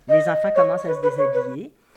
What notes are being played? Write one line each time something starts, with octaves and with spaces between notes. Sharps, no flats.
D#5
C#5
B4
B4
C#5
B4